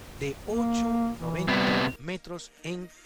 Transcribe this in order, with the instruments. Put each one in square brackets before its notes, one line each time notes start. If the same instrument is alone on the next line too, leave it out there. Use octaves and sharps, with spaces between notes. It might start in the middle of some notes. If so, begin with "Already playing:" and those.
[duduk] A#3
E3
[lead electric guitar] C3 B3 [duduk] G3